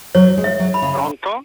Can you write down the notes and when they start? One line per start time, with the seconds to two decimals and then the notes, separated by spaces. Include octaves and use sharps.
0.15 F#3 C#5
0.38 G#3
0.44 E5
0.59 F#3
0.74 B5
0.82 C#3